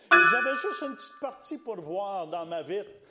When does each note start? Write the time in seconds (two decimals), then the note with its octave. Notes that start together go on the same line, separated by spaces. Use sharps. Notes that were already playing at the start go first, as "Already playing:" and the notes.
0.11 D6 E6 F#6 G#6 A6 D#7